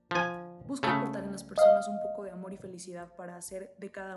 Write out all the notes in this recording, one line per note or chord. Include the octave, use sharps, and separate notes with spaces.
F3 G#5
C#3 A3
D#5 F5